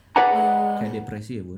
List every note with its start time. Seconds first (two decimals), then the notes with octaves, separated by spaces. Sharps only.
0.16 G#4 B4 D5 F#5 G#5 A#5